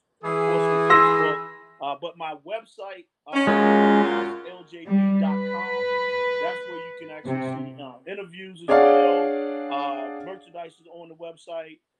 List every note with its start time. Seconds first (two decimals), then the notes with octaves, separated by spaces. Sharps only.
0.24 E3 G#4
0.90 C6 E6 A#6
3.33 C#4
3.47 F#2 A#2 G#3 C#4 F4
4.87 G3
5.28 B4
7.23 C3
8.68 D4 G#4 C#5 D5 F5 F#5